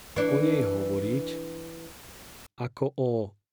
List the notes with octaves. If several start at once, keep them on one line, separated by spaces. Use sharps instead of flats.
E3 D4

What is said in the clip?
o nej hovoriť ako o